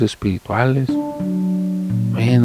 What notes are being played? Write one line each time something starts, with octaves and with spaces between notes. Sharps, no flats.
D4
F#3
A#2